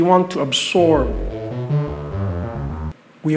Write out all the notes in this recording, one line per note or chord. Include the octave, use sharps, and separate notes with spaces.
A2
A#1
F#1
A2
B2
D3
D2
G2
F2
A#2
C#2
D#2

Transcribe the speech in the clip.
want to absorb. We